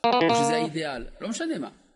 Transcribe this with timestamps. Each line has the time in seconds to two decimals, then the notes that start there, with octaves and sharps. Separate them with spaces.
0.04 A#3
0.13 B3
0.21 E3
0.29 A#3